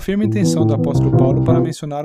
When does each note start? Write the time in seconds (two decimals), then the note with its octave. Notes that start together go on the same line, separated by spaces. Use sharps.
0.23 A2
0.41 E3 B3
0.59 A2
0.76 E3 B3
0.94 C2
1.12 C3 E3 B3 F4
1.30 C2
1.48 C3 E3 B3 F4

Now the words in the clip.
firme intenção do apóstolo Paulo para mencionar